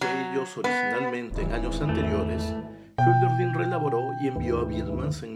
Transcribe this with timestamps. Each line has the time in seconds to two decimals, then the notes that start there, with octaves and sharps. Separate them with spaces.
0.01 F#3
0.64 B3
1.30 D#1 G#1 E3
1.89 E2 A3
2.98 B2 G5
4.36 D2 G#2 E3